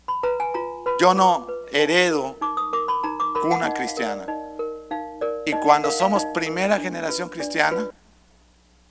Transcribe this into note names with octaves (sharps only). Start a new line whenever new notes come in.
B5
B4 A#5
G#5
F4 A#5
B4 B5
F4 D6
B4
D#4
A#4
D#4 D6
D#6
A#4 D6
B5
D#4 A#5
D6
A#4 B5
F#5
D#4 D#5
F#5
F5
A#4
D5
D#4 D#5
A#4
D#4 F5
A#4 D5
D#4 D#5
F#5
A#4 F5
F5
D#4 D#5
A#4
D4
F4 B4
D4 D5
F4 B4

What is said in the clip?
Yo no heredo cuna cristiana. Y cuando somos primera generación cristiana,